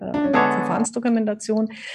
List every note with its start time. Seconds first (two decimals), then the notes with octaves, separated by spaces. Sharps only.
0.14 D4
0.24 C#4
0.33 D3 G#3 B3 D4 A4 C#5